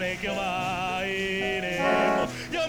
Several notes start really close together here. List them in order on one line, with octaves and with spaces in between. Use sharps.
C#4 G#3 F#4 A3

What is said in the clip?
de Jehová iremos. Yo